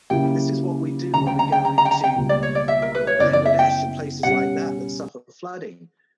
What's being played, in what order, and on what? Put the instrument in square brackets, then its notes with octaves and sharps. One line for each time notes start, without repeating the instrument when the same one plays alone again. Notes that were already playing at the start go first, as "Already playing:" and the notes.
[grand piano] C#3 F#3 A#3 E4 G4 [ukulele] G5
[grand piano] D2 C#3 F#3 [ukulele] A#5
[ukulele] G5
A#5
G5
A#5
A#5
G5
A#5
G5
[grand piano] C#2 B2 G3 A#3
[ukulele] D5
C#5
D5
E5
A#4
B4
C#5
[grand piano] F#2 C#3 F#3 B3 E4 [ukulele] D5
[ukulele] D5
E5
G5
[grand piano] B2 G3 C#4 G4 [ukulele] F#5